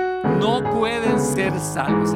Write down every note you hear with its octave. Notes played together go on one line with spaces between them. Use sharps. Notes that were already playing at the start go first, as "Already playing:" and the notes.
Already playing: F#4
D2 C#3 G#3 B3
E1 G#4
D2 C#3 G#3 B3
G#1
G#2 E3 G#3